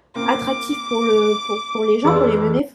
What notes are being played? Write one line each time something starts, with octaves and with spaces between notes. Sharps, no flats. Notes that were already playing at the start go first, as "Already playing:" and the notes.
A#3 C4 D6
F2 E3 D4 G#4 C6 E6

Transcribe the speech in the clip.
attractifs pour, le, pour, pour, les gens, pour les mener